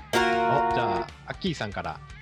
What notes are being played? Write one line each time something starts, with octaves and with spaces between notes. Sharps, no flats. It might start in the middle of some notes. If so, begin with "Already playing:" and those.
A#3 F4 F#4 A#4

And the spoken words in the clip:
お、じゃあ、アッキーさんから。